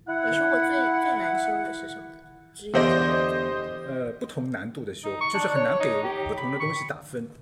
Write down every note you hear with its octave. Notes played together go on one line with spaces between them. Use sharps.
E4 F#5
E2 D3 G4 C5 D5 D#5
D#4
C#6
D4
C#5
D#4
G4
B5
C#6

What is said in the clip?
你说过最最难修的是什么呢？职业生涯中，呃不同难度的修，就是很难给不同的东西打分。